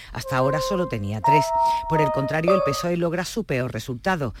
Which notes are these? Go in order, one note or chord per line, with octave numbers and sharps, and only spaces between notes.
C5
E5 A#5
D#5
C#5 D5 D#6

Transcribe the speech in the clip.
Hasta ahora solo tenía tres. Por el contrario, el PSOE logra su peor resultado.